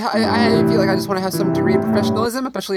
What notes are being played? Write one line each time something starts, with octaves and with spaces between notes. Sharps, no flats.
A2
G2
A2
C3
E3
E3
C3
G2
A2
C3
A2
G2
A2